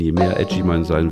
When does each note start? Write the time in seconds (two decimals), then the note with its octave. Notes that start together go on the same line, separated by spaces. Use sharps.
0.17 D#3 G3 A3 C5 F5
0.51 F#3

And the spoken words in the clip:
je mehr edgy man sein